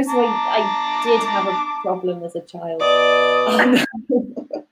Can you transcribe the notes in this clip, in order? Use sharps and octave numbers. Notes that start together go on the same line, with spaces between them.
A5 A#5 D6
B2 D5 D#6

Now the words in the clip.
so I I did have a problem as a child. Um,